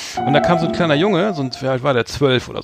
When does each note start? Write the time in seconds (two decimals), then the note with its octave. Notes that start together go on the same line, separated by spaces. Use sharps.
0.17 A#2 F3 F#5
0.27 G5
0.36 E5 F#5
0.62 A2 F3
1.07 F5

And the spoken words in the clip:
Und da kam so ein kleiner Junge, so ein, wie alt war der, zwölf oder